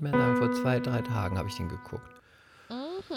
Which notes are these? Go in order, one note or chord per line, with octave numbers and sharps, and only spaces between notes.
B3